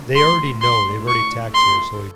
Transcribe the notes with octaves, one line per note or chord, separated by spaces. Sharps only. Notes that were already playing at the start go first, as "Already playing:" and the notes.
C6
C6
C#6
C6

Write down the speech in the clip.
they already know, they've already attacked here, so a